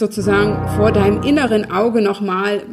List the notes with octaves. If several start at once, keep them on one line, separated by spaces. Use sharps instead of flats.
B1 F#2 D#3